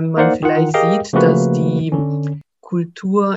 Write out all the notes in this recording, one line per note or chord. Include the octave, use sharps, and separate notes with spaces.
A#3 D#4 A#4 C5 D5 F#5
D#3 F4 F#5
G4 G#4 A#4 D#5 F5 G5
C#3 F3 A3 A#3 F#4 B4
D3 C#4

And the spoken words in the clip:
man vielleicht sieht, dass die Kultur